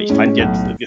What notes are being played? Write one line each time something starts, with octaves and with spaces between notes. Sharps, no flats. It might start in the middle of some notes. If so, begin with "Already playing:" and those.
Already playing: G#3
A2 C#4
B1